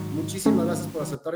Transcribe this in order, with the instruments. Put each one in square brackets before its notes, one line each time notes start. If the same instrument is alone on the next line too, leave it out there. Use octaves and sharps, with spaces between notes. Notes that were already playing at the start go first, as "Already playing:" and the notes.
Already playing: [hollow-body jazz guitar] G#2 D#3 F#3
[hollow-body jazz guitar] G#2 D#3 F#3 [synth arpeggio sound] A3 C#4
[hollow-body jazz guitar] D#3 F#3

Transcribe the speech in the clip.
Muchísimas gracias por aceptar